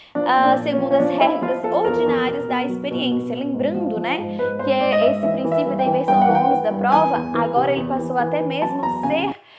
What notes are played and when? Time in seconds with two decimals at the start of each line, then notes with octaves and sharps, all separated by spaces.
0.15 F3 D4
0.37 A#2
0.44 D4
0.57 A#2
0.72 C#4
0.78 F3
0.91 C#4
1.00 F3 D4
1.21 F3 E4
1.42 F3 F4
1.64 F3 A4
1.84 E2 A#4
2.06 E2
2.26 B2
2.48 B2
2.69 F#3
2.91 B2
3.12 B2
3.33 B2
3.54 G#2
3.74 F3
3.97 F3
4.18 G#2
4.39 G#2 B4
4.59 G#2 C5
4.80 G#2 D5
4.92 D#5
5.01 G#2 E5
5.23 E3 E5
5.44 E3
5.52 E5
5.66 G2
5.79 G5
5.86 E3
6.08 G2 G5
6.22 F#5
6.29 E3
6.35 G5
6.50 E3
6.71 G2
6.92 E3 G#5
7.14 E2
7.34 E3
7.56 C3
7.77 E2
7.99 E3
8.20 E3
8.40 E3
8.62 F#3 A5
8.83 E2 A#5
9.03 C#3 G#5